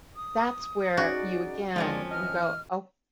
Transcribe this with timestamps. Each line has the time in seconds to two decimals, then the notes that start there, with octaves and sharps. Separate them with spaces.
0.16 D#6
0.97 C#4 D#4 F#4 G#4 D5
1.76 F2 D3 D#3 F3 G#3 C#4 D5
2.11 E3 D#5 F6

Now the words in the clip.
that's where you again, you go, oh,